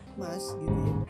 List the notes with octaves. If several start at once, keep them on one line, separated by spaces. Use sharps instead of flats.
C4 G4
A1 D#2 G#2 C#3